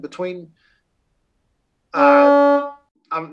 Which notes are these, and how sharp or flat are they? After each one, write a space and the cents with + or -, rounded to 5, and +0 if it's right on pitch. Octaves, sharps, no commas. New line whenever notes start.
C#4 +45